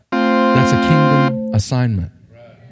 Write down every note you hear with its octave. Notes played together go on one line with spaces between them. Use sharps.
A3 C4 F4 C5